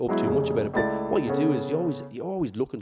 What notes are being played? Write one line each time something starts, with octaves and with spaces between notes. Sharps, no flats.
F#3 G#3 B3 E4
F1 C#3 G#4
C#2 A3 E4 D5 A6
C#3 B3 C#4 A4